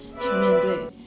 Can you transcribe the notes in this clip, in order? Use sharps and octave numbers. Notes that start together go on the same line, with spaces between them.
C4 B4 D5 E5